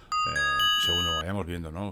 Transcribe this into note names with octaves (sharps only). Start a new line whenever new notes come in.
D#6
G#6
F#7
F#7